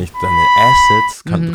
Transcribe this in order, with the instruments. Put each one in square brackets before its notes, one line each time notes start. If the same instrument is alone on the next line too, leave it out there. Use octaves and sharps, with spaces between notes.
[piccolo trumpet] B5